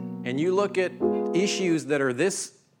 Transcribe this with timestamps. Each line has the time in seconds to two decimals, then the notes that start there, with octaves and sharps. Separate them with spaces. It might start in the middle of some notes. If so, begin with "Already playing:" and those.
Already playing: B2 F#3 A#3
1.00 G#3 B3 F4 G#4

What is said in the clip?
and you look at issues that are this